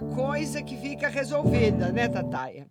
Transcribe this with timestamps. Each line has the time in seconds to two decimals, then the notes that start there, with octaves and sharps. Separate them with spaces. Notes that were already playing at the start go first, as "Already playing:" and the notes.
Already playing: D2 D3 A3 D4
1.43 E2 B2 F#3 A3 D4